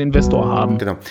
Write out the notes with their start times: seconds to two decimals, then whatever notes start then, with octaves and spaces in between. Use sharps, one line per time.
0.14 B2 G3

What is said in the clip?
Investor haben. Genau.